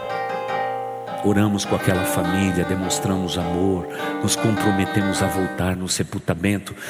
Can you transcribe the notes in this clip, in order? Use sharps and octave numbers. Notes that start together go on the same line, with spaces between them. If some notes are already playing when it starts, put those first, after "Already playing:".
Already playing: A#2 G#3 C4 C5
G4 A#4
G#4 C5
A#2 G#3 C4 G4 A#4
A#2 G#3 C4
D#3 G#3 C4 F4 G#4
D#4 G4
D4 F4
D4
D#3 G#3 C4 D#4
D#4
D4
D3 G#3 C4
D3 G#3 C4
D#3 G3 A#3 D4
D4 F4
D#3 G3 A#3 D#4 G4
D#4
D4
D#3 G3 C4 D#4
D#4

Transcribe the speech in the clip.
Oramos com aquela família, demonstramos amor, nos comprometemos a voltar no sepultamento,